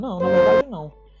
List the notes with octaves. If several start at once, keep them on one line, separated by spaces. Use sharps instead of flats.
F#2 D3 F3 A#3 C5